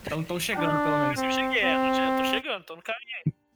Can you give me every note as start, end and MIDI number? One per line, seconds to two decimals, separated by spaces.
0.58 1.09 62
1.17 1.53 60
1.63 2.40 60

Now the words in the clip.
Então estão chegando, pelo menos. Eu não cheguei, eu não che- eu tô chegando, tô no caminho aí.